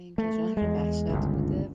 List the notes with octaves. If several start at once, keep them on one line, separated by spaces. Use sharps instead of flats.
A3
E2 G#3
G1 C#2